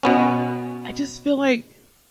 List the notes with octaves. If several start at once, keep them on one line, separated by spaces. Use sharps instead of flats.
B2 B3 C#4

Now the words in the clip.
I just feel like,